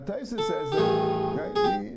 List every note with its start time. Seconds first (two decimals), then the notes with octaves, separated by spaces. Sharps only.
0.38 A4
0.72 G4
0.77 A1 G2 D#3 G#4
1.56 G#4
1.64 G4